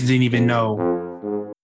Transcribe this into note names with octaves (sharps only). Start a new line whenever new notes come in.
F2
F2
G#2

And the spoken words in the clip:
didn't even know